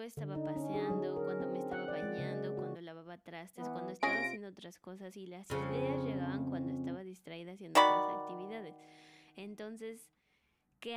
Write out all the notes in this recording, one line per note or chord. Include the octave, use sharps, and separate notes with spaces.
D3
D#4
C#4
G#4
F#3
A#4
C4
F#5
D5
G#3
C#3
F#4
E3 B3
C3 C#4 F4 G#4 A#6 D7
F2 C#3 F3
D#3 F#4 D5 B5